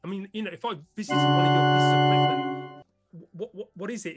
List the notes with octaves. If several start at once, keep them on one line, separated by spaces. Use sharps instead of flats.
C#3 D4 F#4 C6 F#6